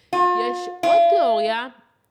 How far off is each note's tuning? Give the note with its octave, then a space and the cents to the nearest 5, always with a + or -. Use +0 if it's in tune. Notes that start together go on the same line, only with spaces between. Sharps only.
F4 +35
F4 -45